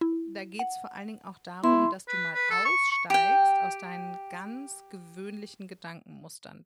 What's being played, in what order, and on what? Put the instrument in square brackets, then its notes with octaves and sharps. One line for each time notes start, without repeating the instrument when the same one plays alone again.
[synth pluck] E4
F#5
[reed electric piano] B3 [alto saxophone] E4 [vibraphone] C6
[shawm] B4
B4
A4
C#6
C#6
[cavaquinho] G4 G5